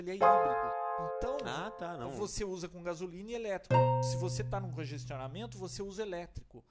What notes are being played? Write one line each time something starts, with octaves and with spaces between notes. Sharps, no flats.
A4 C5 F5 G#5 C6 D#6
B2 C5 A#5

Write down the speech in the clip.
Ele é híbrido. Então, Ah, tá, não. você usa com gasolina e elétrico. Se você está num congestionamento, você usa elétrico.